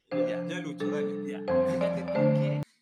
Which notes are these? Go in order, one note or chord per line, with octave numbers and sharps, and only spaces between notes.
C3 F3 D4 C5
C3 G3 D4 A4
F2 F3 C4 C5
D5
D5
D3 A3 D4 C5